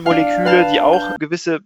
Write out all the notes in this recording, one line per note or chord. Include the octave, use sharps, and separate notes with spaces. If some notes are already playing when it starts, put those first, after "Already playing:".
D4 F5
B4 F5 A5
G6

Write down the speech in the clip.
Moleküle, die auch gewisse